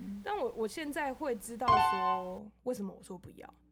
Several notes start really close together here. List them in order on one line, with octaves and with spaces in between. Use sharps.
C6 F#5 A5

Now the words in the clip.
但我我现在会知道说为什么我说不要，